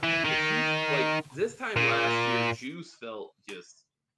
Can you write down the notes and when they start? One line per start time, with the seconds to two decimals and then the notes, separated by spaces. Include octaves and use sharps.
0.03 E3
0.25 D#3
1.76 A#2